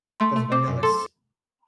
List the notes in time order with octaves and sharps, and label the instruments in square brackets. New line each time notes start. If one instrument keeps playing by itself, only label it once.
[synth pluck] A3 [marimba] C6
[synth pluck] A3
[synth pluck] C4 [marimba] D6
[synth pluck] F#2
[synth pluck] A4 [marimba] C6